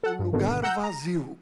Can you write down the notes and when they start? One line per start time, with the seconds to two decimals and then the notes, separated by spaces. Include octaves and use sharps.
0.04 A4 F#5
0.19 G2
0.33 G#1 B2 D3 D#3
0.63 F#5 A#5 E6 G6
0.84 A#5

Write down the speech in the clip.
o lugar vazio